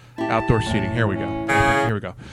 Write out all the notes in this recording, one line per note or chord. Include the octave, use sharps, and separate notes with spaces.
E4 G4 A5
A2 E3
C#4
C#3 G#4